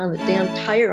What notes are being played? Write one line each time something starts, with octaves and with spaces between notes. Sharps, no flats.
E3 A3 C#4 E4 A5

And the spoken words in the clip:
on the damn tire